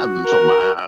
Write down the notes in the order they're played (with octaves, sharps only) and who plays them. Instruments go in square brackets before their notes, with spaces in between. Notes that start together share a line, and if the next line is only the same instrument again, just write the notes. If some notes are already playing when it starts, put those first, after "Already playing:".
Already playing: [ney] F#4
[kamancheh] A#4